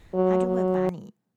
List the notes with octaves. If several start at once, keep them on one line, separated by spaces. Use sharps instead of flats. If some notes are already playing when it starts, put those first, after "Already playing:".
F#3
F#3